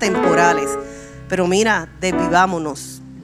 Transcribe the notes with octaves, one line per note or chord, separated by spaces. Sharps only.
A3
B3 A4
A3 C#4 G#4
B3 D4 E4